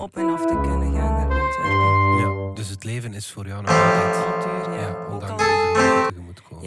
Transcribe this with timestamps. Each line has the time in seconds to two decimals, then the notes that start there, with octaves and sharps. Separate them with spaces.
0.17 E4 B4
0.53 C#2
0.94 A3
1.30 C5
1.64 G2 C6
3.67 A1 F3 G4
5.39 G#4 A4
5.75 A3 C4 G4